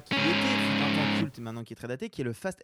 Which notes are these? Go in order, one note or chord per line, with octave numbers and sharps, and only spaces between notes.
G#2 C#4